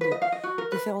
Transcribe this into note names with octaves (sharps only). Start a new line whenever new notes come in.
B4
D#5
F5
D#5
F#4
A#4
B4